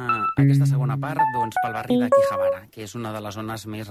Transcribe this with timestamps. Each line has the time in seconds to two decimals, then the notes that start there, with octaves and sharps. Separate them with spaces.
0.09 E6
0.38 C#3
1.19 A5
1.56 F#5
1.90 B3
2.12 C#5